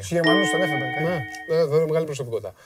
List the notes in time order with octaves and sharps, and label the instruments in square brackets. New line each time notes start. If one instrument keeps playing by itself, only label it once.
[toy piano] D#4 A4 C6 [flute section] F#5 [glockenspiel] A#6 G7